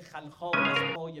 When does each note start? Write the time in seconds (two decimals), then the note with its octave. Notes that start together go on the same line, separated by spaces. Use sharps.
0.53 C#3 G#3 C#4 G#5
0.65 F5
0.76 A#4